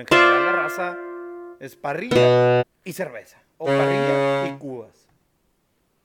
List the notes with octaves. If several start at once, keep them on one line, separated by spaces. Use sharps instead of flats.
F4 C5 D5 E5
B2 B3
C#3